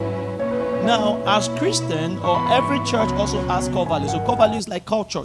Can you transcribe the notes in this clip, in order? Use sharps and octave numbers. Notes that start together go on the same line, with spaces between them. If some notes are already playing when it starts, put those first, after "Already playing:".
Already playing: G#2 F#3 C#4 E4 B4
A#1 A#2 A#3 C#4 E4 C#5
B4
C#5
C#5
E5
B2 A#3 E4 C#5
G#2 E3 B3 E4
C#6
B5
B5
C#6
C#2 B2 F#3 C#4 B5
G#1 F#2 D#3 G#5
F#5
F#5
G#5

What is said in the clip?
Now, as Christian or every church also has core values. So core values like culture.